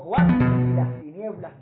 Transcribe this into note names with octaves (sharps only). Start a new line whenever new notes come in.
F3
B3
B2